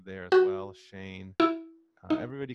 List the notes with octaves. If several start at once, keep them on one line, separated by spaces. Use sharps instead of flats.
F#4
E4
D#4